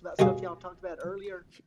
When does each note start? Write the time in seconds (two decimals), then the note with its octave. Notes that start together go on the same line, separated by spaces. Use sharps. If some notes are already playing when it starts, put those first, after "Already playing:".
0.19 D2 G2 B2 G#4 F5